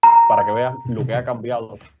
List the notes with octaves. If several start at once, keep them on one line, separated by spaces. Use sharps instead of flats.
A#5